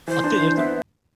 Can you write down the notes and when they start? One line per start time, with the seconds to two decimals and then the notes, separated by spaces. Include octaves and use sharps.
0.08 E3 C5
0.24 D4
0.41 E3
0.57 B3 E5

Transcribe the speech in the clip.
Og derefter,